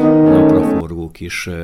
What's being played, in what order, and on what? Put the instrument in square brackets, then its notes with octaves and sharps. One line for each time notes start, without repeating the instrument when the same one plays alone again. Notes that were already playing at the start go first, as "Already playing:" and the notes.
Already playing: [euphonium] D#3 [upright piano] B3 D#4
[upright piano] A3 C#4
A3 C#4